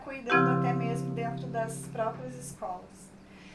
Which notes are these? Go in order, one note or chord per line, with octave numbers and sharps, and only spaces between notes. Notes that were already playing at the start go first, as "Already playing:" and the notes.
C#3 F3 C4 E4 G4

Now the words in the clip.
cuidando até mesmo dentro das próprias escolas.